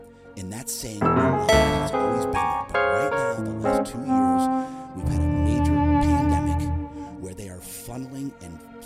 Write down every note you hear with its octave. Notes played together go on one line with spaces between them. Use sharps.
E1 E6
F#1 F#2 C3
G#4
G1 C#2 A4 E5
C4 G#4 B4
G5 G#5 A#5 C#6 D6
G#4 C5 C#5 F5 C#6 F6
A#4 C#5
A2
G#3 C4 C#4
C4
E1 D#2 D4